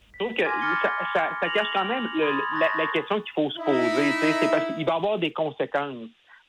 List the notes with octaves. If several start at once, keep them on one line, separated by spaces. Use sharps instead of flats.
B6
G#5 C6 D6 F6 G#6 A#6
B5 D6 F6 A6 C#7 G7
A#6 F7 F#7
B5 C6 D#6 G#6 A6
A5 C#6 F#6 G6 A6 A#6
D#4 E4